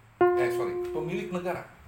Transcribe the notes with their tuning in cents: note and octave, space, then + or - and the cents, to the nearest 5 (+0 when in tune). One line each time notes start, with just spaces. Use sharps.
F4 +35 C6 +0